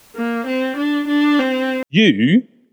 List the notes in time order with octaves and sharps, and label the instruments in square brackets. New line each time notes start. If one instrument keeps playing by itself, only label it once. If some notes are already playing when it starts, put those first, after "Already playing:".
[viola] A#3
C4
D4
D4
C4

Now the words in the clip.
You,